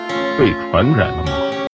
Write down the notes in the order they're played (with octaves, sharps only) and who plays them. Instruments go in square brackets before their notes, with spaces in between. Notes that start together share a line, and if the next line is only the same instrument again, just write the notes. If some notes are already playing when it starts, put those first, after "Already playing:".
Already playing: [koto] A3 [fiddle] F4
[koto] C#4
[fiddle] F#4
[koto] C#4 [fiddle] G4
[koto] C#4